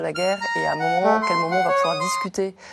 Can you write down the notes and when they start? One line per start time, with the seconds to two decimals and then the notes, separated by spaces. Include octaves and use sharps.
0.15 F6
0.41 A#5
0.80 F#5
1.04 A3
1.22 C6
1.52 F#5
1.68 C#5
1.84 D#6
2.00 C6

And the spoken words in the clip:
la guerre et à un moment, quel moment on va pouvoir discuter